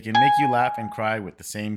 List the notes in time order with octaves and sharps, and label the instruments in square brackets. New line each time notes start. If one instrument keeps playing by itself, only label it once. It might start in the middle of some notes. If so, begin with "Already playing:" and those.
[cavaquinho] G#5